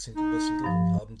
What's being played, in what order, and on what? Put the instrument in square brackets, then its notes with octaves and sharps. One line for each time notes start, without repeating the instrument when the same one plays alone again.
[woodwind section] D#4
[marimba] G2 F3